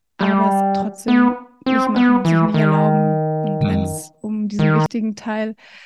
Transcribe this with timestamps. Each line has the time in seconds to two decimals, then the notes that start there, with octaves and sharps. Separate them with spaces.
0.21 G3
1.08 B3
1.66 C4
1.96 B3
2.25 E3
2.54 D#3
4.59 D#3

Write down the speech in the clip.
aber es trotzdem nicht machen, sich nicht erlauben. Und mhm. wenn es um diesen wichtigen Teil